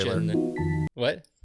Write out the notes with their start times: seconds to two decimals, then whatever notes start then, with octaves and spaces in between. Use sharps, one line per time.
0.14 E3
0.33 B3 D#4 F4 F#4
0.56 F2 D#3 A5 B6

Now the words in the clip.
Trailer. What?